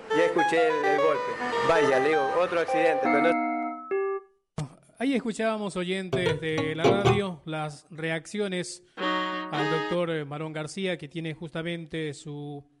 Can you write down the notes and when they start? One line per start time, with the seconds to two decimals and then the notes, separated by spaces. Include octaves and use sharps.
0.10 A4
0.39 G#5
0.57 F5
0.70 B4
0.83 G4
0.99 C#5
1.15 B4
1.41 B3
1.52 A#4
1.75 A4
1.92 G4
2.13 G5
2.68 C5 G5
3.05 B3 D#4 F5 E6 C7 C#7
3.91 G4
6.13 C3
6.26 A#4 B4
6.58 C#4
6.84 G3 A#3 C4 C#4 F4 G#4
7.05 E2 F#4 G4 F#5 C6 D#6
8.97 F#3 D#4
9.53 D#4 G#4